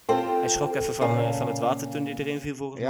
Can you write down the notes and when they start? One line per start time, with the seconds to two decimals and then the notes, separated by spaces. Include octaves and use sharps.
0.09 C4 F4 G4 A4 C5
1.01 A#2 C#3 F5 A5